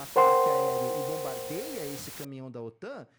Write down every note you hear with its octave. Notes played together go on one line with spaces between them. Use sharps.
A#4 C5 F#5 G5 C6